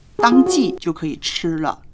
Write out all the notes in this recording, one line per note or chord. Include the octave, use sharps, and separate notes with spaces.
G#4
F4
F#4